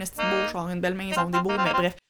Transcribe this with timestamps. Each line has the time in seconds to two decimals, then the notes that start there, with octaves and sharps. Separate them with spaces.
0.19 A#3 D#4
1.12 D#4
1.16 C4 F4
1.33 C4 F4
1.49 A#3 D#4
1.57 C4 F4
1.66 A#3 D#4
1.74 C4 F4